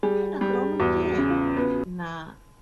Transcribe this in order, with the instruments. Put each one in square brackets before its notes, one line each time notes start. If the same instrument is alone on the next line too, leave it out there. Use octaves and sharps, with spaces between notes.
[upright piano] G3 [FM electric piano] G#4
[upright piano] G3
[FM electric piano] G#4
[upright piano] E2 [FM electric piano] F#4
[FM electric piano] F#4
[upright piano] C#3
[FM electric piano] F4
[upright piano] B3